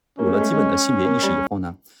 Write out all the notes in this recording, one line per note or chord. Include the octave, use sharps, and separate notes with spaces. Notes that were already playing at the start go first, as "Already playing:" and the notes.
A#3 C#4
A3
G#3
A3
G#3
A#3
G3